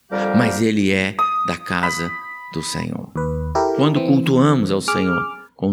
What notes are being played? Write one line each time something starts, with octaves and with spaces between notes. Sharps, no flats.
F2 D3 G3 G4 A#4 F5
D#6
B5
D#2 B4
E4 G4 A4 A#4
E3 C4
G#4 D6 F6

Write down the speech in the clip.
Mas ele é da casa do Senhor. Quando cultuamos ao Senhor com